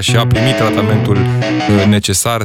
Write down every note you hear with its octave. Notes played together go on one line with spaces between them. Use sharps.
B2
D#4 C#5 E5
A3
B2
B2
D#4 C#5 E5
D#5 F#5
G#3
C#5 E5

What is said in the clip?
și a primit tratamentul uh, necesar,